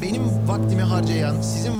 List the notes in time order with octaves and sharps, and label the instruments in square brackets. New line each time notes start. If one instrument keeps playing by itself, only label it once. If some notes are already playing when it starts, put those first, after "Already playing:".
Already playing: [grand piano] A1 G#3
A2
A2
A1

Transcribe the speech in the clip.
benim vaktimi harcayan sizin